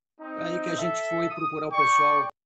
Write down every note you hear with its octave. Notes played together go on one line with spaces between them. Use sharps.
C4 D#4
A4 E5
D#6
D5 G5 C#6